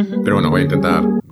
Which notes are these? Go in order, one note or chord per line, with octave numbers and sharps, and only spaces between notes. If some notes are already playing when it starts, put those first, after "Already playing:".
Already playing: G3
A#3 B4
D3 A4
A4
C#4 G#4
G3
A#3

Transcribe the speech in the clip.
Pero bueno, voy a intentar